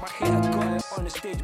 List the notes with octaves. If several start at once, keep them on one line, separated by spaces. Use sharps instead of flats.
A1 A2 E3 F4